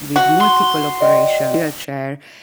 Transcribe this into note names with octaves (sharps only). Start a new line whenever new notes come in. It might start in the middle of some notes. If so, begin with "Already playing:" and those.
F#4
C6
D5 D#5 G5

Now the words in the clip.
with multiple operations, wheelchair,